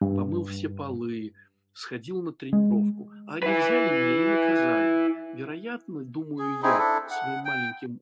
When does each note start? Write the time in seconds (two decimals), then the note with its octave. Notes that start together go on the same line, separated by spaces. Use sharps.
0.01 G2
2.53 G#3
3.43 E4 B4
6.39 G#4
6.62 C4 D#4 E4 G#4
6.78 D4 E4 A4
7.11 F#5
7.45 G5